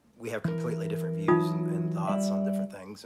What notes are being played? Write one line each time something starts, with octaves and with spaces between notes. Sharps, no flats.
E3 A#4
E3 F#3 D#4 F4 D#6
G3 D5 E5